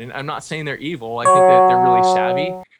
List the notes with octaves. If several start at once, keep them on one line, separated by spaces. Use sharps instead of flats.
F#3 C#5